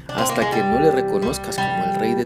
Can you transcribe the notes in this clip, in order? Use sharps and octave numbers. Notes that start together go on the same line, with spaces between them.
D4
C4
A#3
G#3
G3
G3
G3